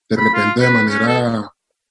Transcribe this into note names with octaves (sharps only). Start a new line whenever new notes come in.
B5
F4
B4
C#4
A4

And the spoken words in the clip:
De repente de manera,